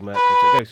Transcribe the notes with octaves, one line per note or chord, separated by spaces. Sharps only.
B4